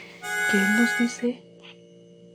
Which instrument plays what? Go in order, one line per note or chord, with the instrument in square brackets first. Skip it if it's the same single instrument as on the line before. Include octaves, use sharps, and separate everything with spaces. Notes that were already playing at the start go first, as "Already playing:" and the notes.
[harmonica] G#4 F#5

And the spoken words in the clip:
que Él nos dice